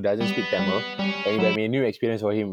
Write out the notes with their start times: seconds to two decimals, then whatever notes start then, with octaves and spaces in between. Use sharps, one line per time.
0.21 G3 B3
0.59 G3
0.99 G3 C#4
1.38 F#3 E4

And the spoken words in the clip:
doesn't speak Tamil. And it might be a new experience for him.